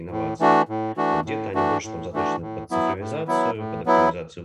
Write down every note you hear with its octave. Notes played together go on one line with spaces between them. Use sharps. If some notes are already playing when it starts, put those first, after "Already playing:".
A2
E3 A3 D4 F#4
A2
E3 A3 D4 F#4
A2
E3 A3 D4 F#4
A2
E3 A3 D4 F#4
A2
F#3 B3 E4
A2
F#3 B3 E4
A2
F#3 B3 E4